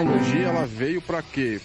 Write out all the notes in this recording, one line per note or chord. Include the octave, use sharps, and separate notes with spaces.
C3 G3 B3 C4